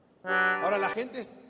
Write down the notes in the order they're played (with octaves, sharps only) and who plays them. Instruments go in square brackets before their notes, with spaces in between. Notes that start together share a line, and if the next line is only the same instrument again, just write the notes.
[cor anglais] F#3 [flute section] D4 G4 B4
[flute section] D4 G4 B4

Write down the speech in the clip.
Ahora, la gente